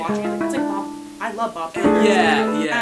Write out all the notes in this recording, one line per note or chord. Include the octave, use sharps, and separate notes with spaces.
G#3
F4
E4
D4
F4
A3 D4 E4 G#4
A4
A4
B4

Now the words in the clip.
watching it. Like, it's like Bob's. I love Bob's Burgers. yeah yeah.